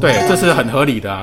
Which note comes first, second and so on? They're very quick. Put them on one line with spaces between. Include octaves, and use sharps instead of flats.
A5 C#5 F5 F#4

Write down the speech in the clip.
对，这是很合理的啊。